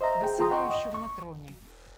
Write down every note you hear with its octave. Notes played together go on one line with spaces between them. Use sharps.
C5 D#5 E5 A#5
G#4 G5
F4 G#4 G5 A#5 C6 D#6
D#5 F#5 G5 C6 C#6
D#5
C#6